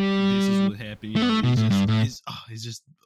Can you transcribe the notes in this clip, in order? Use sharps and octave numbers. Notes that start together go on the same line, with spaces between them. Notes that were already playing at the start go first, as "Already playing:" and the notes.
Already playing: G3
A3
B3
A3
B2
A2
G2
A2